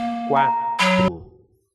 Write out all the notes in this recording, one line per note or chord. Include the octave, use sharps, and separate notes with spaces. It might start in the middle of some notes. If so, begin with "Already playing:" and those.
Already playing: A#3
A#5
F#3 B5